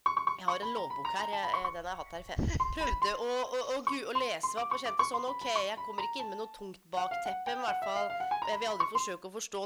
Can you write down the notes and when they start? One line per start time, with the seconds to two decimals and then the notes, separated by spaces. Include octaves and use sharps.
0.06 C#6
0.17 C#6
0.27 C#6
0.48 C#6
0.62 B5
0.76 A#5
0.90 B5
1.05 A#5
1.19 A#5
1.33 A5
1.43 B5
1.54 C#6
1.65 C#6
2.60 C6
2.81 B5
3.02 C6
3.87 C#6
4.15 C6
4.43 C6
4.57 D6
4.71 C#6
4.86 D6
4.99 C#6
5.14 C6
5.28 B5
5.41 B5
5.56 C#6
5.77 B5
5.98 A#5
6.19 A5
6.97 F#5
7.11 F5
7.26 F#5
7.47 G5
7.68 F#5
7.82 E5
7.96 F5
8.10 F5
8.20 F#5
8.31 G#5
8.42 A#5
8.52 B5
8.67 B5
8.80 C#6
8.95 C6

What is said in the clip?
jeg har en lovbok her. Jeg, den har jeg hatt her i fem. Prøvde å, å, å, å, lese opp og kjente sånn Ok, jeg kommer ikke inn med noe tungt bakteppe, men i hvert fall Og jeg vil aldri forsøke å forstå